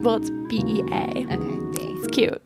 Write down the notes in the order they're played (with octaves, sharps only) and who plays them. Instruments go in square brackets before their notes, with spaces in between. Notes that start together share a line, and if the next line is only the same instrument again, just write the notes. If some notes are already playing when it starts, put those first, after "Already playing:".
Already playing: [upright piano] C#2 B2 G#3 [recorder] D#4
[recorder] E4
[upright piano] D#2 C#3 F#3 A#3 E4 [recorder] F#4
[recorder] F#4
[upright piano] D#2 C#3 E3 B3 D#4 [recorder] G#4
[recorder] F#4
[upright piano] D#3 A#3 E4 G#4 [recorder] A#4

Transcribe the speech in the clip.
Well, it's B E A. Okay, B. It's cute.